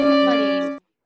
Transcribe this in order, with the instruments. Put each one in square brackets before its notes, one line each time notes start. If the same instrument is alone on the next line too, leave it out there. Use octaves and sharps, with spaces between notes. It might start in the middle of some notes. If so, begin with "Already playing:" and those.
Already playing: [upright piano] C#4 [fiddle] D5